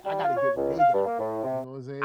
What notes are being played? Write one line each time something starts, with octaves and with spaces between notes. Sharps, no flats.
G3
F4
C#5
C#2
F5
G2
A#3
A2
C3